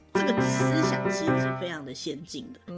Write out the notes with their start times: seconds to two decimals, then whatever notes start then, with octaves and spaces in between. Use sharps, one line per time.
0.15 G3
0.37 C3
0.60 C3
0.83 G3
1.05 G3
1.27 C3